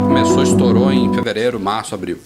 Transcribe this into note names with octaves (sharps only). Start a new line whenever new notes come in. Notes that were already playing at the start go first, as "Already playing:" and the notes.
Already playing: G2 B3
E4
F#3
G2
G2
B3